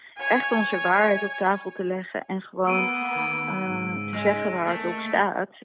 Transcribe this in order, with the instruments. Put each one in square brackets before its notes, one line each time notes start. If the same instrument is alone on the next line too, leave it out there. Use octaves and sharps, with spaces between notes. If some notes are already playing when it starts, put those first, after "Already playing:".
[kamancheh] C#5 G#5
[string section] A#3 B3 [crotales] E6 D7 D#7
[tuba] D#3
[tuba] G#2 [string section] C#3
[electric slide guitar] G#3
[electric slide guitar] A3 [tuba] A#3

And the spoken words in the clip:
echt onze waarheid op tafel te leggen en gewoon uh, te zeggen waar het op staat.